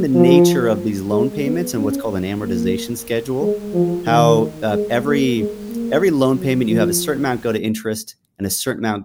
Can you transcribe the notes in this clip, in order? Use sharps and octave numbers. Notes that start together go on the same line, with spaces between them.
F3
G#3
B3
C#4
A#3
G#3
F3
D#3
G#3
A#3
G#3
A#3
F#3
F3